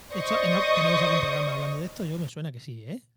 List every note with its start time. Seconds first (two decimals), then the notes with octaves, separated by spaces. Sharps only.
0.11 C5 D5 D#5 C#6 D#6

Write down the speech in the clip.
De hecho, Enoch, ¿tenemos algún programa hablando de esto? Yo me suena que sí, ¿eh?